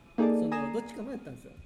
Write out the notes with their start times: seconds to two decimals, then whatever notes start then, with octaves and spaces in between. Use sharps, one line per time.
0.18 A#3 D#4 G#4 A4 D5 A5
0.52 G#5 A#5 D#6 G#6 C7 E7